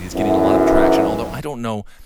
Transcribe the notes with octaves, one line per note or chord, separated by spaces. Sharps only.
B1 F#2 E3